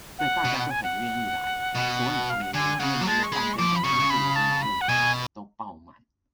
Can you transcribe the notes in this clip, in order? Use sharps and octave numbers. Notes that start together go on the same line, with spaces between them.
F#5
B2
F#5
G#5
F#5
B2
F5
F#5
D3 G#5
C#3 F#5
F#3
G#3 A5
C#6
G#3 B5
C#6
F3 D6
B5
C#3 C#6
B2
C#3
B5
A5
B5
F#5
B2 G#5